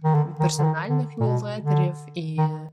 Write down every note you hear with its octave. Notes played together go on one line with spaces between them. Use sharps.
D#3
D3
D#3
D3
D#3
D3
A#2
B2
D3
D#3